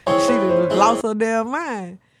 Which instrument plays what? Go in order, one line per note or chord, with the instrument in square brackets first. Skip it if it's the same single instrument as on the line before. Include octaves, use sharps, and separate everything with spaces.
[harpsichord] E3 G#3 C4 E4 [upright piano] C#5
[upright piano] B4
C5
[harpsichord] E3 G#3 C4 E4